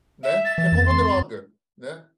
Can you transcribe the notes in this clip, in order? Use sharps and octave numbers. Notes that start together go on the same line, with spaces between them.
E5
A6
E3 A6
F2
C6